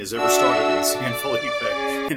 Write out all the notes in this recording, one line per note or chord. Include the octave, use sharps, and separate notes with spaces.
D4 F#4 A4 E5 E6
D5 D6
C#4 G#4